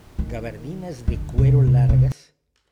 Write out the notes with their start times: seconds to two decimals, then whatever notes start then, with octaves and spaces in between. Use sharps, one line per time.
0.19 D#3
1.08 D3
1.38 C3
1.67 C3
1.89 C3